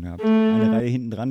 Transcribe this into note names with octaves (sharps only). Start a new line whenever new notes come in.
A3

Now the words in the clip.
gehabt. Eine Reihe hinten dran.